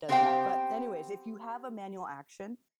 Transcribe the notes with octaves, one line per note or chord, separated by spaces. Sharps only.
B3 C4 G4 C5 F5 G5